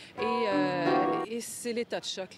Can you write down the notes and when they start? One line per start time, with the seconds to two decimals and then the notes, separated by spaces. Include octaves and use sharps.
0.18 B3 C#5
0.51 D3
0.85 E3 A#3 F#4 G4